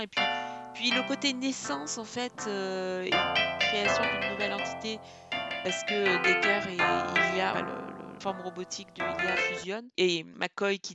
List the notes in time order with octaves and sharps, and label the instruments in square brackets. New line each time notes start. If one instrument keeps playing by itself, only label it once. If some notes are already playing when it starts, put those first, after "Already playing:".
[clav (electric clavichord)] B2 A3 D4 D5 F5
C3 E3 G3 C4 E5 G5
C3 F3 A3 C4
D3 A3 C4
F2 D3 F3 D5 F5
E5 G5
D5 F5
E2 C3 E3 B3 C5 E5
B4 D5
C5 E5
C5 E5
F2 C3 E3 E5 G5
A2 F3 C4 D5 F5
D5 F5
E5 G5
D5 F5
D3 F3 C4 G4 B4
F4 A4
E4 G4
F2 D3 F3 C4 F4
E4 G4
G2 D3 F3 C4
A2 E3 B3 D4
E2 D3 F3 E4
F4
B4
A4 C5